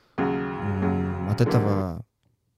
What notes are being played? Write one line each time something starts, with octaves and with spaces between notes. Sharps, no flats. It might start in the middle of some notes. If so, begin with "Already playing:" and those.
D#2 C#3 F#3
D#2 C#3 F#3
D3 F#3 A#3 D4 G4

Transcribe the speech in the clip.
От этого,